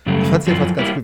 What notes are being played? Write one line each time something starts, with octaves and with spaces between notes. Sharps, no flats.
F#2 C#3 G3 A3
F#2 E3 F3
G3 A#3 E4